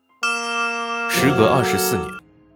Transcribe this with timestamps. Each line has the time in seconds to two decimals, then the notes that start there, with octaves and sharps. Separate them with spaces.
0.23 A#3 D6 F6 E7
1.14 F2 C3 F#3
1.64 A4 F#5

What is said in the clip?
时隔二十四年，